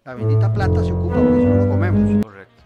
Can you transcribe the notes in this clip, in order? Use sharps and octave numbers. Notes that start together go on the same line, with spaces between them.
A2
F1
D#2 B3
G2
G#1 G#3